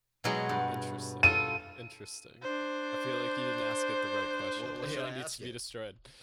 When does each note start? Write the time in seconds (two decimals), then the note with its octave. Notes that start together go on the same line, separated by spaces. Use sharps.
0.24 B2 F#3 G#3
0.49 G2
1.23 F4 A4 D#7
2.42 D4 C5